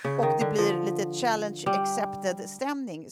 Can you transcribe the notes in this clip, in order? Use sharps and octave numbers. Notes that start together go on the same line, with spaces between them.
C#3
D#3
D3
F3
G3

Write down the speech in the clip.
och det blir lite challenge accepted stämning.